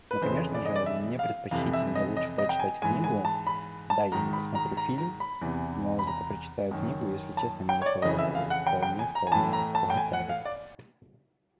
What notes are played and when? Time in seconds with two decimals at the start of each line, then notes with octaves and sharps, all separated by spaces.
0.11 B4
0.22 F2 C#3 E3 C5
0.54 D5
0.65 D#5
0.76 D5
0.86 E5
1.19 F5
1.51 F2 C3 E3 F5
1.73 E5
1.95 D#5
2.17 D#5
2.39 D#5
2.49 G5
2.60 G#5
2.82 G#2 E3 G#5
3.04 G#5
3.25 A5
3.47 B5
3.90 A5
4.12 G#2 D#3 A#5
4.33 B5
4.55 A#5
4.77 A#5
4.98 A#5
5.20 B5
5.41 E2 C3 E3
5.99 B5
6.07 A#5
6.71 F#2 D#3
7.37 A5
7.69 G5
7.82 C#5
7.86 D5
8.02 F2 C#3 E3 D#5
8.19 E5
8.35 F5
8.50 F#5
8.67 G5
8.83 G5
8.99 G#5
9.15 A#5
9.27 G#5
9.32 A2 E3 A5
9.53 A#5
9.75 A5
9.90 G5
9.97 G#5
10.13 F#5
10.29 F5
10.45 D5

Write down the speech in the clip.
Но, конечно же, мне предпочтительнее лучше прочитать книгу. Да, я не посмотрю фильм, но зато прочитаю книгу, если честно, мне этого вполне-вполне хватает.